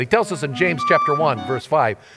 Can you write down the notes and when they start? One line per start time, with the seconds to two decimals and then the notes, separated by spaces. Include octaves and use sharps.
0.23 G#3
0.52 B3
0.79 D6
1.18 B2 D#3 G#3 A#3 B3
1.36 A3 C4 D4 E4 C#5 F#5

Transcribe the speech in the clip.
He tells us in James chapter 1, verse 5